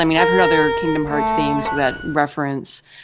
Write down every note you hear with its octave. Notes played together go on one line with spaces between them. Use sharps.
A#4
A3
F#6